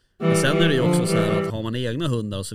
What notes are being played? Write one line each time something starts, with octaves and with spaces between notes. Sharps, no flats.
E3 G3
E3 G3
D3 F3
E3 G3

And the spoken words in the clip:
men sen är det ju också så här att har man egna hundar och så